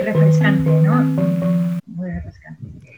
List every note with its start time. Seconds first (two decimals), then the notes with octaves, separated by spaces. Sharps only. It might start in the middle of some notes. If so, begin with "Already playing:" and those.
Already playing: C5
0.15 D#3
0.41 C4
0.66 D#3
0.92 C4
1.18 F3
1.42 F3